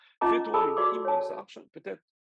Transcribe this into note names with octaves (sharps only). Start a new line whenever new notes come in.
C#4 F4 D#5 A5 A#5 D6
G#4 A4 A5 B5 E6
F#4 D5 C6 D6
C#5 A5